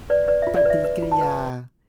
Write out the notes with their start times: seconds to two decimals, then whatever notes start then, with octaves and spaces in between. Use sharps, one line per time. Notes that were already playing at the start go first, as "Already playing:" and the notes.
0.10 B4 D5
0.28 B4 D5
0.42 E5
0.47 F4
0.57 D5
0.65 B4 E5
0.84 B4
1.02 F4
1.12 A5
1.21 B4